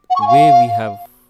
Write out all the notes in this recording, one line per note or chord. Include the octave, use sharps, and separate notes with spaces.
F#5
C#6
G#5
F5